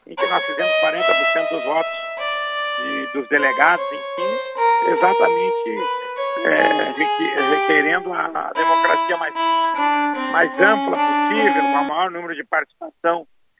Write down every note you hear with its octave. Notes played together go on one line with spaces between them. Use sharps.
C#5
D#5
E5
D#5
E5
D5
C5
C#5
C5
A#4
A#4
B4
C#5
G#4
G#4
G4
E4
E4
D4
C4
C#4
D4
C#4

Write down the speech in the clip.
em que nós fizemos 40% dos votos de, dos delegados, enfim, exatamente é, requerendo a democracia mais, mais ampla possível, com o maior número de participação